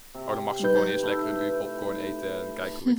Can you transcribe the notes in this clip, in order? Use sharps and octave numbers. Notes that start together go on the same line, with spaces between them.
C3
D#4 B4 G6
A3 E4